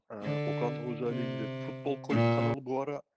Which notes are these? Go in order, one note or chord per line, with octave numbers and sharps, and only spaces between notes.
D3
C3
A#2